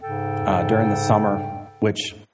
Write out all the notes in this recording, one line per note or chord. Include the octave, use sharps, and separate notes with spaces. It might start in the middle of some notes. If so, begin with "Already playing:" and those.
G#2 C#3 A4 G5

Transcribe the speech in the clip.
uh, during the summer, which